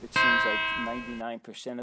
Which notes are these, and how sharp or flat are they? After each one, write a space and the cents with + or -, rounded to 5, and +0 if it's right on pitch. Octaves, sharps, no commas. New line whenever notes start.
E4 -40 C5 +0